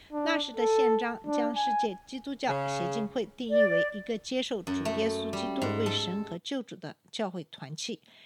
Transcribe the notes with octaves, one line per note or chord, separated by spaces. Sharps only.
D4
A4
D4
G#5
C#3
D5
F#2
A3
G3
G#2
A4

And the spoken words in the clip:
那时的宪章将世界基督教协进会定义为一个接受主耶稣基督为神和救主的教会团契。